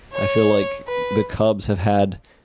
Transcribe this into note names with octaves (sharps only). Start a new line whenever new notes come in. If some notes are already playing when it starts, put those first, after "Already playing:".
C#5
B4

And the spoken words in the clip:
I feel like the Cubs have had